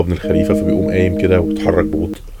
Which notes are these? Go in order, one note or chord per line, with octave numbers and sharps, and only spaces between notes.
G#3 D#4 A#4 D#5
G#3 D#4 A#4